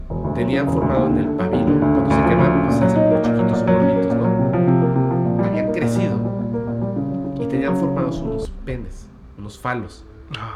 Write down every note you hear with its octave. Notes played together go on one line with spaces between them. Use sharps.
E1
D2
F#3
C#3
E1
D2
D#2
D3
A3
F#3
D#2
D3
D2
C#3
D2
F3
D2
C#3
A#2
F#3
D#4
A#3
A#2
F#3
A#2
F#3
C#4
A#3
A#2
F#3
C3
F3
C3
A#3
C3
F3
A#2
G3
D#4
A#3
A#2
G3
A#2
G3
A#2
A#3
A#2
G3
C#3
F#3
C#3
A#3
C#3
F#3
C#3
E3
C#3
A3